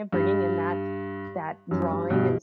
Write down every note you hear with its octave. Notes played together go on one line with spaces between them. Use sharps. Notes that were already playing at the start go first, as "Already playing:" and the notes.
G2
F#2
G2
G2 B2